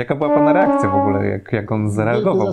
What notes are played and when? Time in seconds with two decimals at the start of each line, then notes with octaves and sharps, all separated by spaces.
0.24 D4
0.64 C#4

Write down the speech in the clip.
Jaka była Pana reakcja w ogóle, jak, jak on zareagował?